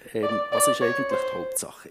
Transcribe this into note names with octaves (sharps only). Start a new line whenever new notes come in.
D5
D5
C#5
C5